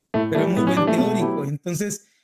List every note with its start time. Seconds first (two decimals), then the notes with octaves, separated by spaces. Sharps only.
0.14 A2 A3
0.35 E3 G3 A3
0.56 A2 B3
0.67 C#4
0.77 E3 G3 D4
0.87 A3
0.98 B2 A3
1.19 F#3 B3 E4 G4